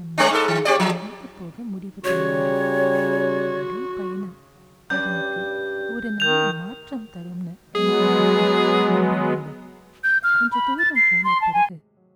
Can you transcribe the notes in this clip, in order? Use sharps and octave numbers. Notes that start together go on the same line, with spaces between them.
G#3 C4 D4
G#2 A4
D#3
C4 G4 D5
F3
C#3 G3 F#4 C#5
G2 C#4 D5 G6
D#3 G6 F7
F#3 G#3 B3 G#4
G6
F6
B5
A6
C7
C6
A5
G#5